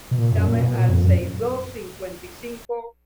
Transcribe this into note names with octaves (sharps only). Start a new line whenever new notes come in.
B2
A#2
F#2
A#2
B2
A#2
F2
F#2